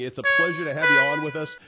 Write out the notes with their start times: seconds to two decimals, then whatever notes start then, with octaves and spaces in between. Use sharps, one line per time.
0.25 C#5
0.82 B4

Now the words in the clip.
It's a pleasure to have you on with us.